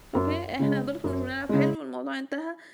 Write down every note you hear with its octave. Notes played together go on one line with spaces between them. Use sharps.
F#2
C#3 G#3
F#2
C#3 G#3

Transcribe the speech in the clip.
okay. إحنا دورتموند مش بنلعب حلو الموضوع انتهى.